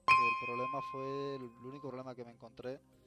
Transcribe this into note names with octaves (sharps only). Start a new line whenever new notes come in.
C6 D7 D#7